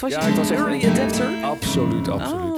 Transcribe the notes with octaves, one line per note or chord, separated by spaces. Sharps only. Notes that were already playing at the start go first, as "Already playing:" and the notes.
F3 G#3 A3 B3 D4
G2 G3 A3 A#3 D#4 F#4
A#3 E4
F2 G#2 C#3 E3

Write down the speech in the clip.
Was je was echt early een- adapter? Absoluut, absoluut.